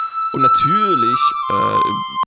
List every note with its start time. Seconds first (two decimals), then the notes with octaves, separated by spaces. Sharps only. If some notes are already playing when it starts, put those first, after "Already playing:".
Already playing: E6
1.13 D6
1.33 D6
1.43 C6
1.72 C6